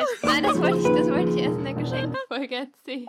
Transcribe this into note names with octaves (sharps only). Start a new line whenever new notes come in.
D#2 D5
C#5
C#3 F3
C5
D#2 B4
C#3 F3
E1
E2 B2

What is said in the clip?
Das Nein, das wollte, ich, das wollte ich erst in der Geschenkefolge erzählen.